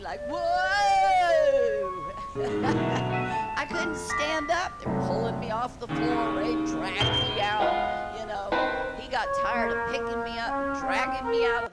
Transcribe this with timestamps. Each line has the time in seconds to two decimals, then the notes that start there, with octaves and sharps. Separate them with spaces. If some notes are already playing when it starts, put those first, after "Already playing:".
0.11 D5
1.27 C#5
1.82 C#6
2.35 C#3
2.49 G#2 B2 G#3
2.63 B2 D#3 E3 A3 B3
2.75 D3 F#3
2.92 B2 F7
3.10 F#4 E5 F#5 D#7
3.30 A5
3.70 F2 F6
4.10 D6 A#6 B6
4.85 F1 C3 F#3
5.89 D#2 C#3
7.00 B2 G7
7.60 G#3 B3 F4
8.52 D#3 C4 B4 C5
9.23 C#5
9.53 A#3
9.92 A#3
10.46 C#4
10.81 C4
11.24 A#4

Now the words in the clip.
like, whoa! I couldn't stand up. They're pulling me off the floor, ready dragged me out. You know, he got tired of picking me up and dragging me out of